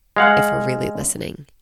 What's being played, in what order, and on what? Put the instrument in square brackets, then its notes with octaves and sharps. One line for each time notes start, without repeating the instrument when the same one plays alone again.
[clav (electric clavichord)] G#3 F5 F#5